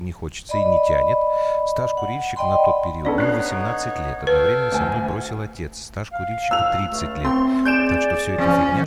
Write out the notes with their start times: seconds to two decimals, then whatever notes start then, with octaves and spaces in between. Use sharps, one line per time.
0.49 D5 D#5 B5
1.97 F#5
2.36 D5 D#5 G5 B5 C6
3.05 B3 C#4 D4 A4 D5
3.18 B3 D#4 C#5 F#6 C7
4.27 A4 B4 F5 G5
4.72 D2 G#5
6.12 F5
6.51 E6 F7
6.92 C#2 A3
7.24 C4 C6
7.65 G#4 D5 G6 D7 E7
8.38 F3 C#4